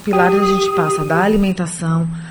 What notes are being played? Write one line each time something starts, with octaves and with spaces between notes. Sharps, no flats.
G4 D#6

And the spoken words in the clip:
pilares a gente passa da alimentação